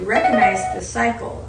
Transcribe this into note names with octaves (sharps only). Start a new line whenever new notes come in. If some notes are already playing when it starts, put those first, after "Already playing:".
E5
F#5
D#5
F#5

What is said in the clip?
recognize the cycle.